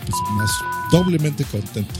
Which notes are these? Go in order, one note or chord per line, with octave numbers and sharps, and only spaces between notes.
B5
F#6
B5
G7